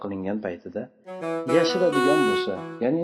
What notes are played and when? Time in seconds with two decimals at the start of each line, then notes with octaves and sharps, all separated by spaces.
1.07 F#3
1.21 E3
1.47 E3
1.67 B3
1.93 F#4
2.55 E3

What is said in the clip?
qilingan paytida yashiradigan bo'lsa ya'ni